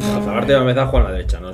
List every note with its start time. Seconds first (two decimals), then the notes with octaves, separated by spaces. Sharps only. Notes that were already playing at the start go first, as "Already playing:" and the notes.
Already playing: G#3